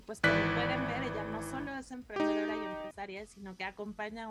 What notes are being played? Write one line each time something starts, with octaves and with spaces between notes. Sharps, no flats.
G#1 E3 D5 F#6 B6
D#4 G4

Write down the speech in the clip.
Pues como pueden ver, ella no solo es emprendedora y empresaria, sino que acompaña a